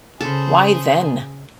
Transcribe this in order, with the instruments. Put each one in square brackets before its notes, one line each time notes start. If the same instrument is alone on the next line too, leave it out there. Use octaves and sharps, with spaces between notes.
[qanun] C#3 A4 [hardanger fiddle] G#4 C5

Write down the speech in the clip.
Why then?